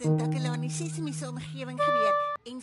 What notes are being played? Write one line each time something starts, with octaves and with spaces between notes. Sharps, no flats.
D#3
D5